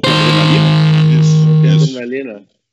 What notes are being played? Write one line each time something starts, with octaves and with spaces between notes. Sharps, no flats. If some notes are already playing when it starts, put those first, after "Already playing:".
D#3 C5